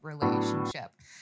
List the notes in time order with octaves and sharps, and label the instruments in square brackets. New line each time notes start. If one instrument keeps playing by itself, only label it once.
[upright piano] A2 F#3 B3 D4